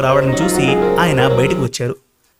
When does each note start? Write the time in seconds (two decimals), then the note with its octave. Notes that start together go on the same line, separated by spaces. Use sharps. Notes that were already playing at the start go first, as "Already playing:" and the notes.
Already playing: G#3
0.08 C3 C5
0.27 D#4
0.32 F#3
0.41 F4
0.54 C#2 F#4
0.68 G#4
0.82 C4 A#4
1.05 C3
1.18 A#4
1.30 F#3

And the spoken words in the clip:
రావడం చూసి ఆయన బయటకు వచ్చారు.